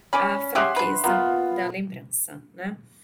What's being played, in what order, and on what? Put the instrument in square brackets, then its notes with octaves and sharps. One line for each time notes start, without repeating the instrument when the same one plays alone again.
[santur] C#4 [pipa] D5 G#5 B5
[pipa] C#4 G4 G#4 [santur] E5 F#5 C6
[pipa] D4 B4
[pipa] A#3 [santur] B3 F4